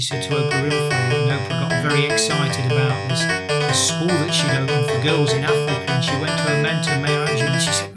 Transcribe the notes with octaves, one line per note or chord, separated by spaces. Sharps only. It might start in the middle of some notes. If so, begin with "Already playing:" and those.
F#2
D3
F#2 F#4
D3 G4
G2 F#4
D3
G2
E3
E2 E4
D3 D4
A2 E4
E3 G4
G2
D3
G2
E3
E4
F#2 F#4
D3 D4
B3
G2 C4
E3
G2 D4
E3
D4
F#2 E4
D3 B3
G2 A3
D3 G3
F#2 A3
D3 A3
F#2 G3
E3 B3
G2 C4
E3 D4
D4
A2 E4
E3
F#2 F#4
D3 G4
A2 G4
E4
E3
E4
G2 D4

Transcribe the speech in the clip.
said to Oprah Winfrey, and Oprah got very excited about this this school that she'd opened for girls in Africa, and she went to her mentor Maya Angelou, and she said,